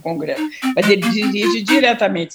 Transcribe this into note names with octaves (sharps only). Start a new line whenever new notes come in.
D#4
C4
G#3
A#3
C4
F4
D#4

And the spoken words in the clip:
Congresso, mas ele dirige diretamente,